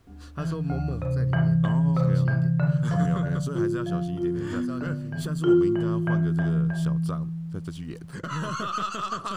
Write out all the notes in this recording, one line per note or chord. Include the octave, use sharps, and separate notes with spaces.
D2
E3
D2
C3
E3
E3
C3
E3
D3
F3
D3
F4
F3
F4
B3
D3
E3
F4
E3
E3
E3
E3